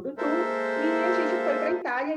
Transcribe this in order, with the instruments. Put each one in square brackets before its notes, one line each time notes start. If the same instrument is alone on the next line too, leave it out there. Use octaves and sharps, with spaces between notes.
[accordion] G#3 A#3 A4 A#4 C5 E5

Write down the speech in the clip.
do Tu e a gente foi para a Itália